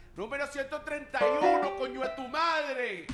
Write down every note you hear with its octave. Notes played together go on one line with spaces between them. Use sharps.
A4 C5 D5
D4 F#4 B4 F5
G4
E5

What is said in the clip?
Número 131, coño de tu madre.